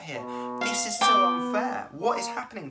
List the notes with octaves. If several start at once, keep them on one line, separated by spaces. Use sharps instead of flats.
B2
F5
B3 G5 D6
A#3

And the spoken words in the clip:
here? This is so unfair. What is happening